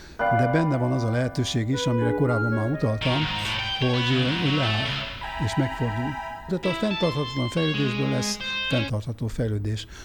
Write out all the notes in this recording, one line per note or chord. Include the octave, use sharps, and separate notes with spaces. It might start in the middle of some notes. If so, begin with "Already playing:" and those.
D5 F5 G5 B5 F#6
B4
D4 G#4 G#5
F6
C#5
D#5
D#3
G#2
A2
G5
C#5
B3
C#3
G#2
F#3
A3
C#2
E5 G5 G#5 A#5 B5
E4
A5
C6
C#5
G#3
C5
C#4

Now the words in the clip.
de benne van az a lehetőség is, amire korábban már utaltam, hogy, hogy leáll és megfordul tehát a fenntarthatatlan fejlődésből lesz fenntartható fejlődés.